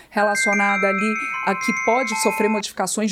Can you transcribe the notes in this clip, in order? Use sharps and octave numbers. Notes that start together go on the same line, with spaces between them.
G6
C7
D7
E6
D#7
C#7
C6
C7
C#7
A5
D#7